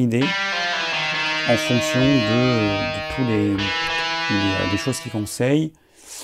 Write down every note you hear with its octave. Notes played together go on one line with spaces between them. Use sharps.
G3
F3
E3
D#3
D#3
E3
E3